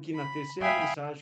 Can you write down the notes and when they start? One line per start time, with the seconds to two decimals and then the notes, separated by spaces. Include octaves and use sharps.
0.15 B5
0.61 E5 F5 G5 G#5 B5 D#6